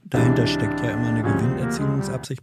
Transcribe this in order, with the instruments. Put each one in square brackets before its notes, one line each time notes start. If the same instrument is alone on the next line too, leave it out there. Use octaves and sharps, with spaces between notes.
[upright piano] C#2 C3 E3 [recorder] D4
[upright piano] D2 C3 F3 [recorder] C#4
[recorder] C4
A#3
G#3
G3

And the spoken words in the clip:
dahinter steckt ja immer eine Gewinnerzielungsabsicht